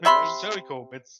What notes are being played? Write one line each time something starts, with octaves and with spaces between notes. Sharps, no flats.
C3 E5 B5 C6